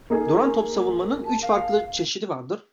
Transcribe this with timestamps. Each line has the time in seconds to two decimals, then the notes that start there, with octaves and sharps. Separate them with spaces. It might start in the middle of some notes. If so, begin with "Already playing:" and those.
0.10 A#3 D#4 G#4
1.25 A5
1.42 F5